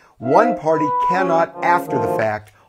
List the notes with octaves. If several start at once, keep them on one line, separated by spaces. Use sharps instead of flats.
C4 D#4 E5 F5
B4
F#3 C#4
C#2 F3
D2 D#3 F3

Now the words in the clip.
One party cannot, after the fact,